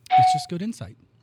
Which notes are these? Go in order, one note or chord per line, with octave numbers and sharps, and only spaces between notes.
F#5